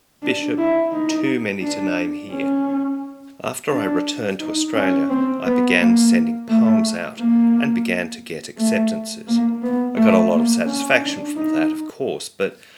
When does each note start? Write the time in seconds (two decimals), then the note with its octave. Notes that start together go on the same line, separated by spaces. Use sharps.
0.23 D4
0.57 E4
0.92 D#4
1.62 D4
2.31 C#4
3.70 D4
4.40 D#4
4.75 C#4
5.09 C4
5.44 B3
5.79 A#3
6.49 A3
7.19 A#3
8.58 A3
9.27 A#3
9.62 B3
9.97 A3
10.32 A#3
10.66 C#4
11.01 D4
11.36 D#4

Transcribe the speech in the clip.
Bishop, too many to name here. After I returned to Australia, I began sending poems out and began to get acceptances. I got a lot of satisfaction from that, of course, but